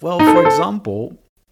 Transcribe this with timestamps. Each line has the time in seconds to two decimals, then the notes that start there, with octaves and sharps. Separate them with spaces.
0.19 D#4
0.27 A4
0.35 C5
0.45 A4